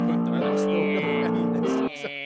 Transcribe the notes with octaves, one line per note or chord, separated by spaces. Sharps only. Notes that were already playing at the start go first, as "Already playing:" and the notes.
Already playing: F3 A#3 D4
G3 D4 A4 D5
A#2 F3 A#3 D4 A4
A3 C4 G4 A#4